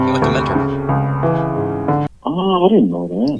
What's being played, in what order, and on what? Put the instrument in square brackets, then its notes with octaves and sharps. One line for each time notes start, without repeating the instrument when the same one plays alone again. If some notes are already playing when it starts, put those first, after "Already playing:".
Already playing: [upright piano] G2 C3
D2
C#3
C#2
E3
G#2
D3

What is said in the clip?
He went to Mentor. Oh, I didn't know that.